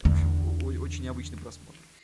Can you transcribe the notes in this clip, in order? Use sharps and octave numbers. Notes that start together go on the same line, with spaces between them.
E2 D3